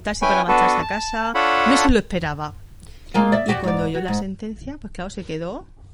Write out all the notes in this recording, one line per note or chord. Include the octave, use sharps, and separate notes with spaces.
C#4 E4 B4 C#5 G5 G#5
B3 D4 F#4 A4 B4
A5
D4 F4 A4 C#5 F#5 B5
G#3 A#3 F4
D5 E5
F#4 G4 D5
G#2 D5
F#4
G#2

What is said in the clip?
taxi para marcharse a casa. No se lo esperaba. Y cuando oyó la sentencia, pues claro, se quedó